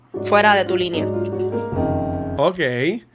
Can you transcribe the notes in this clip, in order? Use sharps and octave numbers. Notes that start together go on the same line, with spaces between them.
G#2 F#3 D4 F#4
G#3 G#4
F4
G#2 F#3 D4 D#4
F4
F#3 F#4
A#3 A#4
F#1 F2 D#3